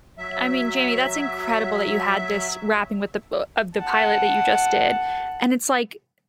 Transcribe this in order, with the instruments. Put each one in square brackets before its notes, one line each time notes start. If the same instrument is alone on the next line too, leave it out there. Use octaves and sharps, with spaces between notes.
[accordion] F#3 E5
[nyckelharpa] F#5 A5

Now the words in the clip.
I mean, Jamie, that's incredible that you had this wrapping with the uh, of the pilot that you just did. And it's like